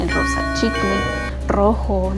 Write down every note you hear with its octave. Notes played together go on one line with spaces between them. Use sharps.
C#3 C#4 C#6 F#6 A#6 D7
A#2 A#3 C#6 G6 C#7 F#7
B2 B3
B2 B3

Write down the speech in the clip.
el rosa chicle, rojo,